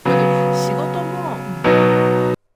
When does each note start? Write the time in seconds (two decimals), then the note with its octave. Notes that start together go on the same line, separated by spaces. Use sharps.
0.05 C#3 F#3 B3
1.64 B2 F#3 B3 D#4